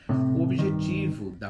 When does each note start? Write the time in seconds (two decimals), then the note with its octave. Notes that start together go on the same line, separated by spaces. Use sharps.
0.09 A2 C3
0.59 G2 D#3